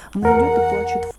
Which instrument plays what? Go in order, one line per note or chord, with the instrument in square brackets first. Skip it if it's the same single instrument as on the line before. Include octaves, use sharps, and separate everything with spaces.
[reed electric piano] E2 A#4 [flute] F#5